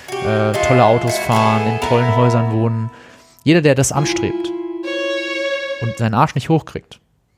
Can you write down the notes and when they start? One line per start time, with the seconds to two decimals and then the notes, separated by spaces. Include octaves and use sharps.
0.08 F#4 G4
0.54 E3 G#3 F4 A4
1.07 E4 F#4
1.32 B3 E4 G#4 A4
1.82 B3 E4 A#4 E5
3.96 E4 F4 G#5
4.84 C#5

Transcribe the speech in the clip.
äh, tolle Autos fahren, in tollen Häusern wohnen. Jeder, der das anstrebt und seinen Arsch nicht hochkriegt,